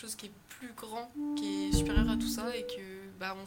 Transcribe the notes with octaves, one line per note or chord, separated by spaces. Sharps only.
D4
D#3
A#3
B4